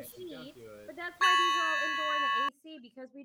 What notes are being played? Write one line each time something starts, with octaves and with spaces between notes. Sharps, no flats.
C#6 G#6 A6 B6 E7 F#7